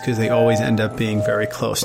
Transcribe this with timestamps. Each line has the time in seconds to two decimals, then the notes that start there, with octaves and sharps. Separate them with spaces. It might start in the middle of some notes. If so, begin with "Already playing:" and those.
Already playing: G5 A5
0.15 B3 D#4
0.30 G5
0.37 F#5
0.60 G3 E5
0.73 E5
0.82 F5
1.05 A#3 C#4 F4 D#5
1.28 E5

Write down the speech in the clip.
because they always end up being very close.